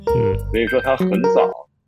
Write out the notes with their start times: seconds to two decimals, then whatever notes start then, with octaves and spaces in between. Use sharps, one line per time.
0.07 A#4
0.33 G1
0.67 G6
1.00 F#3
1.24 A#4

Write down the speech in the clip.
嗯，所以说他很早，